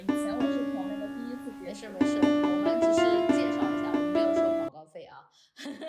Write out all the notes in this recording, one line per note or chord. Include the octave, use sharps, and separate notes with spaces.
D4
C#4
D4
D4
D4
E4
E4
F4
E4
D4
D4
D4
E4
E4